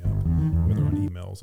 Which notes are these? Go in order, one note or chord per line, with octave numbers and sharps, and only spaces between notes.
G1
E2
D#3
E2
G#2
D3
D4